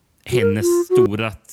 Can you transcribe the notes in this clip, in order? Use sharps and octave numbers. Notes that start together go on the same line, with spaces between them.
F#4
A#4
F4
F#4